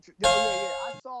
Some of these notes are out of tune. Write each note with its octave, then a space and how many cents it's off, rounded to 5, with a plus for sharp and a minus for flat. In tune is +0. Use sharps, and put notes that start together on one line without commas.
C#5 -45 F5 -5 G#5 +20